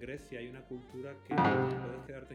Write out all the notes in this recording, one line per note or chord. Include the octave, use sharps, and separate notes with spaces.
D3
F2
G#2
C3